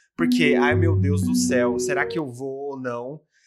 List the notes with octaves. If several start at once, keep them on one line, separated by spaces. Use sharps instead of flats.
B3
F#4
G2
F#3
B3
F#4
F#4
A#4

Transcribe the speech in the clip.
porque, ai meu Deus do céu, será que eu vou ou não?